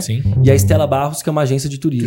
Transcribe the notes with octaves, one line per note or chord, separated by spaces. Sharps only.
G2
C3
G2